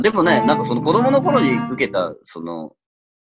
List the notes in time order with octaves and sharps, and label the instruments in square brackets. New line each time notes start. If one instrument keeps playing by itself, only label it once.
[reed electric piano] C3 [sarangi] A3
[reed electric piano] D#3 G3 C4 D#4
C3
D#3 G3 C4 D#4
[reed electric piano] C3 [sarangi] A#3
[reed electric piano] D#3 G3 C4 D#4
[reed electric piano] C3 [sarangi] A#3
[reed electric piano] D#3 G3 C4 D#4
B2
G3 B3 D#4 G4
B2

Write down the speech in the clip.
でもね、なんかその子供の頃に受けた、その、